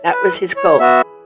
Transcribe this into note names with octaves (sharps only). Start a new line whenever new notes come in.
B4
C#5
B3 F#4 E5